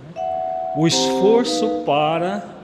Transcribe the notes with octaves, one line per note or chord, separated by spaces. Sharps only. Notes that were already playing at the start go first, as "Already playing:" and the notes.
E5 F#5
C4 G4 C5 F#5 A#5
D#4 B4 F5
F5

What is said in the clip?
O esforço para